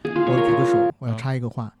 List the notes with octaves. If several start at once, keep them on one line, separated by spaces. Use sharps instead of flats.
G#4
F4
C#5
A#4
F4